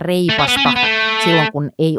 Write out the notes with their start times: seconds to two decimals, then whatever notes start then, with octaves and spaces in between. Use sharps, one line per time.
0.29 A3
0.39 C#4
0.48 B3
0.57 C#4
0.66 B3
0.76 B3
0.84 A3